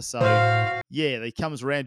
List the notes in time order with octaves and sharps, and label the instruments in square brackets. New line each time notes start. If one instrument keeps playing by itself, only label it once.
[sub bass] A2 [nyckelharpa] F#4 F5 [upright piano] C5